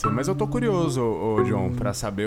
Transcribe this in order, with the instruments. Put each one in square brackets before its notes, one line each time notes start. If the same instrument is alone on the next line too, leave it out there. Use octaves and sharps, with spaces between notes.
[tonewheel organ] C#3 D4 [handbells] C#6 E6
[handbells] F4
[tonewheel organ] B2 B3 [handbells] F#4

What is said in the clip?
ser. Mas eu tô curioso, ô, John, pra saber